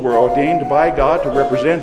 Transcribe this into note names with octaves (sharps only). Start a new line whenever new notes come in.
F5
D5
F5
F5
F#5
A4
B4
C#5
D5
F5
D5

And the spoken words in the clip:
were ordained by God to represent